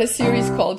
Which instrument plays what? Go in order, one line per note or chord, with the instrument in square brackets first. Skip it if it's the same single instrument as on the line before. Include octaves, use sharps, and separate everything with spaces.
[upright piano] C2 C3 G3